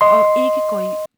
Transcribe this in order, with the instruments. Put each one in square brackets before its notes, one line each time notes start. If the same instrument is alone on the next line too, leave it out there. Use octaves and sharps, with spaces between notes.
[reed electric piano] D#5 C6